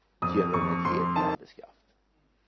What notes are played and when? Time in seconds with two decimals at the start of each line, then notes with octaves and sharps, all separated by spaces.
0.22 F2 D#6
0.53 F2 C#6
0.85 F2 C6
1.16 D#3 A5